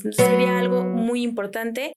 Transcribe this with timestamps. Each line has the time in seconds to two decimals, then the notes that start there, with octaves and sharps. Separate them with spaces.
0.18 F#3 B3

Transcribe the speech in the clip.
Entonces sería algo muy importante.